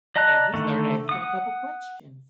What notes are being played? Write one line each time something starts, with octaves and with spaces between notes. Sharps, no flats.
D5 D#5 A5 A#5 F#6
D3 D#3 A3
F#5 D#6